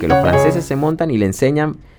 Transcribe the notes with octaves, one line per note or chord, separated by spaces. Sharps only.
C#3 C#5 F#5
D#5
C#2 G#4 C#5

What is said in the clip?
que los franceses se montan y le enseñan